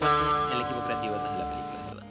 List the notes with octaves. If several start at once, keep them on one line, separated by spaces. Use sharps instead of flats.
D3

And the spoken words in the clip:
Watts en en el equipo creativo detrás de la película, es verdad.